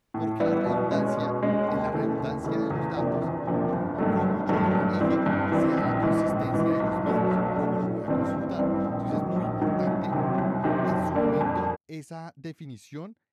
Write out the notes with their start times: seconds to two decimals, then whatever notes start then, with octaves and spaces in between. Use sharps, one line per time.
0.14 A2
0.40 E3 G3 B3 E4
0.66 B2
0.91 G#3 C#4
1.17 B2
1.43 G#3 C#4
1.68 D#2
1.93 C#3 E3 A3
2.19 D#2
2.44 C#3 E3 A3
2.71 E2
2.96 C3 F3 A#3 D4
3.22 E2
3.47 C3 F3 A#3 D4
3.73 G1
3.98 G2 D#3 F#3 A3
4.24 G1
4.49 G2 D#3 F#3 A3
4.75 G2
5.01 E3 G3 C4
5.26 G2
5.52 E3 G3 C4
5.77 A#1
6.03 G#2 E3
6.29 A#1
6.54 G#2 E3
6.80 B1
7.06 B2 F#3 A3 D4
7.31 B1
7.57 B2 F#3 A3 D4
7.82 A1
8.08 G2 E3 G3 C4
8.34 A1
8.59 G2 E3 G3 C4
8.85 A#1
9.10 G#2 D#3 F#3
9.36 A#1
9.61 G#2 D#3 F#3
9.87 C2
10.12 C3 D#3 F#3
10.38 C2
10.64 C3 D#3 F#3
10.89 F2
11.15 D3 G3 A#3
11.41 F2